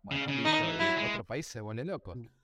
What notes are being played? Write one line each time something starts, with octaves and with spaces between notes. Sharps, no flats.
C#3
C#3
D#3 D#4
E3
F#3 E4
G#3